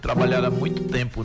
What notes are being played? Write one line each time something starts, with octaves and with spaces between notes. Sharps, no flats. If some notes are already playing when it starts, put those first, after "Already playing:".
B2 E3 F#3 B3 F#4 G4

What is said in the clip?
trabalhada há muito tempo,